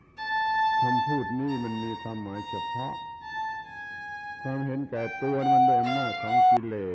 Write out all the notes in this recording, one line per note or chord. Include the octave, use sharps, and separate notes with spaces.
A5
A#5
A#5
A5
G#5
G5
F#5
F5
F#5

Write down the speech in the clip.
คำพูดนี้มันมีความหมายเฉพาะความเห็นแก่ตัวมันด้วยอำนาจของกิเล